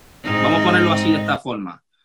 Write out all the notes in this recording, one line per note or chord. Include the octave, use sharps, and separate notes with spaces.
G#2 C4 D#4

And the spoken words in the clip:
vamos a ponerlo así de esta forma,